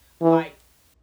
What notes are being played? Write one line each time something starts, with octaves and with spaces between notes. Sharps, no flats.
E3